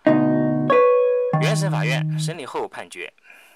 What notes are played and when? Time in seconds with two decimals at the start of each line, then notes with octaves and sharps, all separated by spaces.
0.07 D2 B2 D#4
0.70 B4 C#5
1.33 D#3